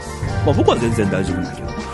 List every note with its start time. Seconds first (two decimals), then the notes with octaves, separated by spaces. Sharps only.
0.22 G1 C3
0.34 G#1 F2 G#2 G#3
0.66 D3
0.87 G#1 B2
1.05 D2 D3 D#3
1.25 D2 C4 D4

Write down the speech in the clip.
まあ、僕は全然大丈夫なんやけど。